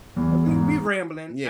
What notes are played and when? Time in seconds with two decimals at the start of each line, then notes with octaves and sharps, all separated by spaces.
0.16 E2
0.46 G#2